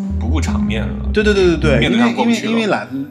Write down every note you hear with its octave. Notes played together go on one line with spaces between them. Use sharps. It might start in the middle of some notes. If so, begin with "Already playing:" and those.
Already playing: G3
D#2
D#2
C2 G#3
B2
C2
C2
C2
C2
C#3 A3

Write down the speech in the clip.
不顾场面了。对对对对对，因为因为因为来